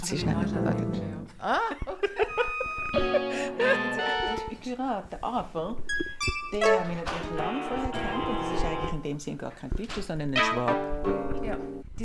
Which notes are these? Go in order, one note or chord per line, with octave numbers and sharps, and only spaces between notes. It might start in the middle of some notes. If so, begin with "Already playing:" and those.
A1 D2 G#3 C#4
A#1 E3 F3 G3 A3
G1
D#6
A#3 C#4 F#4
B2 G#3 C5 A5
A4 A#4 F#5
G#6
D6 D7 E7
A4 C#5 E5
D#4 G#4
D#2 D3 F#4
D#3
E2 B2 A#3 E4
G#4 C5
A3 D#4 E4 D#5
D3 G3
G2 C#3 A#3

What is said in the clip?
Sie schnell. Warte. Ah, okay. hat sie geraten. Aber den haben wir natürlich lange vorher kennt und das ist eigentlich in dem Sinn gar kein Deutscher, sondern ein Schwab. Ja, die